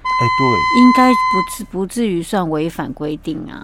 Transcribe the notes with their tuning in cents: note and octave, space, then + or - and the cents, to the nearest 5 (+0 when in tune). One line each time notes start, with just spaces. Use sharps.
C6 -40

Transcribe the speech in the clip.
哎，对，应该不至不至于算违反规定啊。